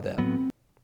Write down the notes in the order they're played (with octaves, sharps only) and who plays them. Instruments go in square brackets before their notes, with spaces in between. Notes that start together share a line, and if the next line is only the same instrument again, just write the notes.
[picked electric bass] A2 F#3 B3 [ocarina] C4